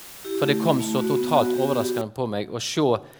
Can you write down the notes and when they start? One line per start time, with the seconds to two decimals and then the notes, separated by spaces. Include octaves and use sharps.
0.25 E4 G4
0.43 A3
0.62 E4
0.80 A3
0.98 F#4
1.17 B3
1.36 F#4
1.54 B3 G4
1.73 F#4